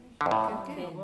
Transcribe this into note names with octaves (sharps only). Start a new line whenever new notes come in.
D3
F2
A2